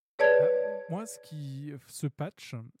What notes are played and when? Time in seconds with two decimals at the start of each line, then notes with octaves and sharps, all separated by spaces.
0.19 G#4 B4 C#5 D5 A5 G#6